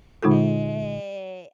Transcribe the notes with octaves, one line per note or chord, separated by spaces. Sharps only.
A#2 D3 G#3 D#4 F4 A4